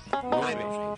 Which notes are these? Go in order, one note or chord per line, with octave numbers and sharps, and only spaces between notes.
C#4
B3
D#4
G#3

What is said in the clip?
Nueve. Ah, no sé.